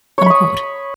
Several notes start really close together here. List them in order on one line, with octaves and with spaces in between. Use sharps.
C#5 C#6 B5 D#6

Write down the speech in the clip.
Unquote.